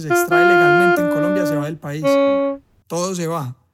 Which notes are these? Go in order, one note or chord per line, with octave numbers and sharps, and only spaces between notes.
F4
F4
D4
C#4